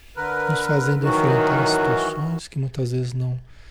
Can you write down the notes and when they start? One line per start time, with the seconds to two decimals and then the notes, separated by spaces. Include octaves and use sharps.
0.17 D3 A#4 B4
1.04 D#3 E3 F#3 F#4